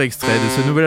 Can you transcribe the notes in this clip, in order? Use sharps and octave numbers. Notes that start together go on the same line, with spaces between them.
C3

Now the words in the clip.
extrait de ce nouvel